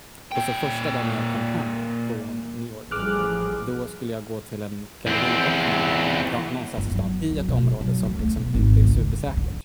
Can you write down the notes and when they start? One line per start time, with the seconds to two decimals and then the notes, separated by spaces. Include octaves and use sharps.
0.32 A#2 G5
2.91 A1 F3 G3 G#4 D6 F6 F#6
5.07 E2 C4
6.77 G1
6.91 F#3
7.31 F#3
7.48 B2
7.81 F#3
8.06 D2
8.19 A3
8.37 B2
8.54 G#1
8.84 C#2
9.09 G2
9.37 D3